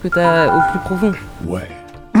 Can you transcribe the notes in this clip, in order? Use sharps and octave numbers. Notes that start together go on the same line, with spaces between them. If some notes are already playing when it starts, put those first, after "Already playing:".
F6
B5
F#6
G5
F6